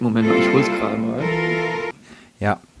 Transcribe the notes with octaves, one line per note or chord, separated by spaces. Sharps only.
G3 A#3 C4 E4 F4 A4
E3 F4 A4 A#4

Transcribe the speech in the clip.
Moment mal, ich hol's gerade mal. Ja,